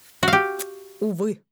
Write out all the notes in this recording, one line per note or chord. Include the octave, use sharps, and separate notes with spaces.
F#4 G4 F5